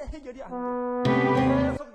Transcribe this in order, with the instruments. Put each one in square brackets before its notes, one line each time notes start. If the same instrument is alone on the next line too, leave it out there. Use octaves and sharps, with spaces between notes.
[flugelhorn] B3
[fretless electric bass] C3 [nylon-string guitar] A3 [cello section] C#4 G4 B4
[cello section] D#2 [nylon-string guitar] C4 C#5